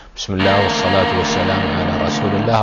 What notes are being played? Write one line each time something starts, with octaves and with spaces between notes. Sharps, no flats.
D2 A#3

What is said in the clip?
بسم الله والصلاة والسلام على رسول الله.